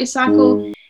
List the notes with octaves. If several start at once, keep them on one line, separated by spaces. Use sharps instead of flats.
G#2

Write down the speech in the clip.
your cycle.